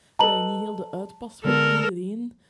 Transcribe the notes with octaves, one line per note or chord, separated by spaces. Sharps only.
A4 B4 D#5 A5 A#5 F#7
D3 G#3 B3 A4 A#4